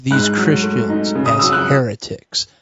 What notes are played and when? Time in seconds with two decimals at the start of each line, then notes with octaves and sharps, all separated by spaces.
0.11 G#2 F#6
0.37 F#3
0.63 A3
0.90 D#4
1.15 C#3
1.26 D#6
1.39 F#3 E6
1.53 F#6